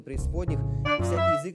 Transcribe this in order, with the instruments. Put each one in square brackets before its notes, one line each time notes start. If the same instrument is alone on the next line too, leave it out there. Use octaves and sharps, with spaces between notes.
[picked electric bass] D1 C2
A#1 A2 C#3
[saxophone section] D3 D4 D5
[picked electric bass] F#2 [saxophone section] A#2
[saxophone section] E5